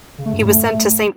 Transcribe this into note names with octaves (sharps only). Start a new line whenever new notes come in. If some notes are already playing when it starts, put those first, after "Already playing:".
C#3
A3
F#2
A2
A3